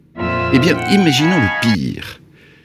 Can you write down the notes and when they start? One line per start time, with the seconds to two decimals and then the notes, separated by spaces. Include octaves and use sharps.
0.16 F2 A#2 A#3 F4 E5 E6
0.76 F#5 G5
1.18 D#5 F5 G#5 A5 B5 C#6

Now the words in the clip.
eh bien, imaginons le pire.